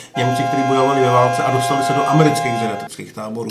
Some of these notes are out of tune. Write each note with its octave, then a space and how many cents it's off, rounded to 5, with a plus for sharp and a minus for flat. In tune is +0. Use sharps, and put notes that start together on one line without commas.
C5 +0 F5 -5 G#5 -40